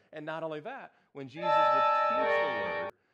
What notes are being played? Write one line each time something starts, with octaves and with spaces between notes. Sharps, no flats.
D5 D#5 G#5 A5 E6
G#4 A#4 D5 G5 A5 C#6